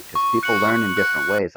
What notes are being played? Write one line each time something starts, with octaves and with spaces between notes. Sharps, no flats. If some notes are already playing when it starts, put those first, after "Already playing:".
C#6
F#6 C#7 F#7
C#6
F#6 C#7 F#7